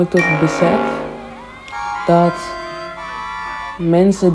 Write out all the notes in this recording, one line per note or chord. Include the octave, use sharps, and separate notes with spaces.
G#1 C#4 A#6 D7
A#3 G4 C5
G#5 A#5 C#6 D6 F6
B5 C6 F6
F4 E5 F5 G6
A5 B5 C#6 D6